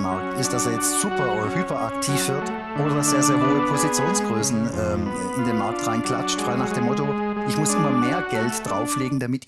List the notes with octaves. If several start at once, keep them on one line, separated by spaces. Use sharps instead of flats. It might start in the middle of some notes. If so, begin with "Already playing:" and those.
Already playing: C#4
F#3
D4
F#4
F#3
C#4
C#4
F#3
A3
D3
D4
B3
G#4
G#3
C#3
F2
B3
F4
D4
F#3
G#3
G#3
G#3
G#3
D4
F#4
A3
D4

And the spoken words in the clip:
Markt ist, dass er jetzt super oder hyperaktiv wird oder sehr, sehr hohe Positionsgrößen ähm, in den Markt reinklatscht, frei nach dem Motto, ich muss immer mehr Geld drauflegen, damit